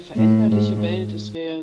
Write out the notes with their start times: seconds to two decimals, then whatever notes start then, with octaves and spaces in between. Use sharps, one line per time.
0.16 A2
0.52 G#2